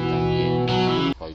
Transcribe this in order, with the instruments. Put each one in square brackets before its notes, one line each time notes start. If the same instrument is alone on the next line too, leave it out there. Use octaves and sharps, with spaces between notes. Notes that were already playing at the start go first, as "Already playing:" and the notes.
Already playing: [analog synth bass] B2 [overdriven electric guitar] E3
[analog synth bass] B2 [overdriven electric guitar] F#3
[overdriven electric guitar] E3
[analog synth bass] C#3